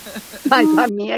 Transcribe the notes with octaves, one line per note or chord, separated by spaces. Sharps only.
D#4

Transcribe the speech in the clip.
Mas a minha